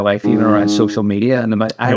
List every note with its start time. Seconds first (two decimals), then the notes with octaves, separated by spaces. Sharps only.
0.24 G#2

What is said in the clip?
wife, even around social media, and I'm like, I Yeah.